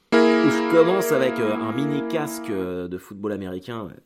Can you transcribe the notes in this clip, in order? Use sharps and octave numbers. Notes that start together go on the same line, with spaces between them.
A#3 E4 G#4 A#4